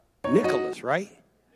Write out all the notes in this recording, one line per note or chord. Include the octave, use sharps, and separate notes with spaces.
D#4 C#5
F#4 D#5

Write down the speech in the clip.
Nicholas, right?